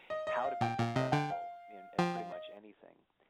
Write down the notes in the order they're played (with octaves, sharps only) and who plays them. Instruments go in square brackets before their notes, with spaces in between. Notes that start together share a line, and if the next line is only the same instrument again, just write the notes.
[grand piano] D#5
D#5
F5
[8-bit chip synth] A#2 [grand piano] G5
[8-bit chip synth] A#2 [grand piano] F5
[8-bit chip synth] C3 [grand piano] D#5
[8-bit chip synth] D3 [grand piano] G5
[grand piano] F5
[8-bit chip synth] F3 [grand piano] G5
[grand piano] F5
D#5